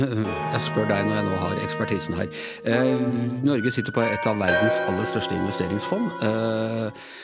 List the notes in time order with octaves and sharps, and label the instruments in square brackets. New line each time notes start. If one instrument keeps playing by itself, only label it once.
[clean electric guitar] D#2 F#4 G#5 [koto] G#3 A3 A4 [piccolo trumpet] D#4 [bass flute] A#4
[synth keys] C4 A4 D5
A#2
F#6
D5 A#5 G6 C#7 D7
[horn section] F3 C#4 B4 [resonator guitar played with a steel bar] F#4 A#4 D#5 [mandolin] G5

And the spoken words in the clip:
jeg, spør deg når jeg nå har ekspertisen her. Eh, Norge sitter på et av verdens aller største investeringsfond, eh,